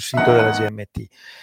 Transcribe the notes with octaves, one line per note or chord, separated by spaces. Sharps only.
E5
E2 D#3 A#3 D#4 F#5
F#5